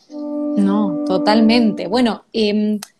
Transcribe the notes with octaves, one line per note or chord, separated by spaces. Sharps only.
B3 D4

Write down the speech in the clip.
No, totalmente. Bueno, em,